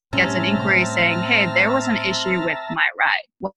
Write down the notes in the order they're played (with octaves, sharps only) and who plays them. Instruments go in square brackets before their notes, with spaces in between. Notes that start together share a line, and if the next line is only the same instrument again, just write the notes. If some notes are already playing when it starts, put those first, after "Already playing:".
[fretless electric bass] A2 G3 [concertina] C4 F6 [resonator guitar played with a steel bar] C#4 [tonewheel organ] E5 A5 A#5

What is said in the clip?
gets an inquiry saying, hey, there was an issue with my ride.